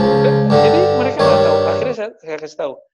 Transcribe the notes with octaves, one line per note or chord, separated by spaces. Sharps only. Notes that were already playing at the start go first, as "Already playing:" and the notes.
Already playing: C#2 C#3 F3
G2 D3 G3
G2 D#3 G3 C#5